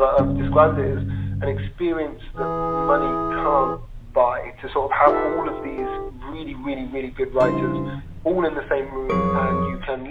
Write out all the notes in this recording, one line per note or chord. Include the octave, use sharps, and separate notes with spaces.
G1 G2 C#3 C#4
E3 G#4
D#4 F4 G4 A4 B4 E5
G4
G2 C#3 F3 E4 C5
F2 F#3 G#4 A#4 C#5 D#6